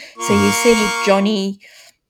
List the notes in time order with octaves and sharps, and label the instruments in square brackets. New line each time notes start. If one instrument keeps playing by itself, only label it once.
[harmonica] A#3 F4 C#6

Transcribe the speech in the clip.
So mm-hmm. you see Johnny,